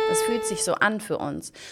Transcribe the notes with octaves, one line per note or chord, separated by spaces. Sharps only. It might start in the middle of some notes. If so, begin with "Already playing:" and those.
Already playing: A4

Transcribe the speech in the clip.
Es fühlt sich so an für uns.